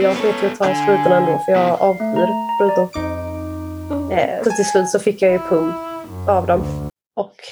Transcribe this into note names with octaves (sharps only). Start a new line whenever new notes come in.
F#2 G3 C4 D4
B3 C#4 A4
D3 G#5
C3 B3 E4 G#4 D#5
F5
A3
A#5
A#5
D5
F2 D#4 D6 D7
G#5 A5
E4
F#2
D2